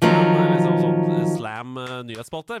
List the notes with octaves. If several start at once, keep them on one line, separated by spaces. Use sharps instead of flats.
D#3 F3 F#3 C4